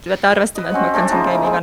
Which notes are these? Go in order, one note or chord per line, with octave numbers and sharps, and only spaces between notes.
B4 D#5
C4 C#4 F#4 C#5
A3 C4 D4 E5
C#3 F3 D#4 D5
A#3 E4
G#3 C4 G#4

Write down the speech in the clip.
peate arvestama, et ma hakkan siin käima iga